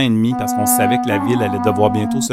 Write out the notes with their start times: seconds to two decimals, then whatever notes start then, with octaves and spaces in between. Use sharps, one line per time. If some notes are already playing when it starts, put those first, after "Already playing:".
0.30 B3
1.11 D4
1.19 C#4
1.27 C4
1.36 B3
1.57 B3
1.98 A#3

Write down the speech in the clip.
et demi parce qu'on savait que la ville allait devoir bientôt se